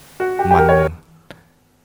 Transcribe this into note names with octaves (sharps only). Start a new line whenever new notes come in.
F#4
G4
G4
A#4
C#5